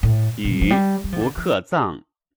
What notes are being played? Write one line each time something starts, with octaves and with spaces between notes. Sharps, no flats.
A2
B2
G3
F3
G3
G3
F3
D3
F3